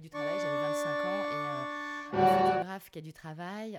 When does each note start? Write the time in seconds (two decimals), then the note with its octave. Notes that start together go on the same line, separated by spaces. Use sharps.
0.14 D4 D5 C#6
2.13 D1 G3 F#4 C#5 D5